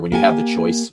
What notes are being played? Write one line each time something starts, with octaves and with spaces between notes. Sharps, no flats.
A#3 G4 G#5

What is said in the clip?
when you have the choice